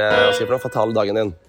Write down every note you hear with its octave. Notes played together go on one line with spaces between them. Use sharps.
A#3 B4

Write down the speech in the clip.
eh, jeg fatale dagen din?